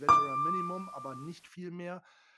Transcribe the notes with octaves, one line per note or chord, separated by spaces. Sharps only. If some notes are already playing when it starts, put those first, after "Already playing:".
D6